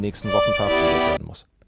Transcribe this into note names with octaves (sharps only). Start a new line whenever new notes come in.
D5
B3 E4 G4 D5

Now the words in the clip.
nächsten Wochen verabschiedet werden muss.